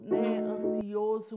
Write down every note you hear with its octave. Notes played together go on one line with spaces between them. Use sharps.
A3 D#4 F#4
A3 D#4 F#4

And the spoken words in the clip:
né, ansioso,